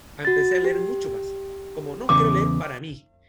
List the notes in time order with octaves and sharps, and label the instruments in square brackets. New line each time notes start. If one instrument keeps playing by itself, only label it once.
[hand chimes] F#4 A6
G4
[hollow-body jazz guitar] E2 C#3 [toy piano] D6